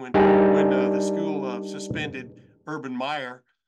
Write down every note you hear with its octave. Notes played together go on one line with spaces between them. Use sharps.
G3 D4 D#4 G4 G#4 A#4